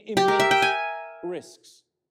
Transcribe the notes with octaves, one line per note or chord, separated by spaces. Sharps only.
G4
A#4
E5
G5
G#5